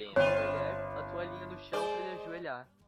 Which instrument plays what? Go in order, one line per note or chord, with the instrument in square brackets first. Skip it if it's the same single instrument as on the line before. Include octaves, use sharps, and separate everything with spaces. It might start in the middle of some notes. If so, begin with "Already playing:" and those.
[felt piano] G1 [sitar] C4 F4 [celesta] C#5
[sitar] G#3 C5 D5 [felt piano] G#4